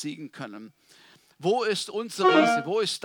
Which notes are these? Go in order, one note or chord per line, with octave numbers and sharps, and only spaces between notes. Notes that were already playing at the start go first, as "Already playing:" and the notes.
F#4
A#4
D#4
A#3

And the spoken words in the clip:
siegen können. Wo ist unser Riese? Wo ist